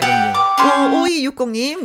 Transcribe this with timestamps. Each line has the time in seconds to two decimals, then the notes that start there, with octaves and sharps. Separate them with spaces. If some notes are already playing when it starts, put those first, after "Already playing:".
0.02 G4 F#5 G5
0.34 D6
0.58 C#4 G4 C6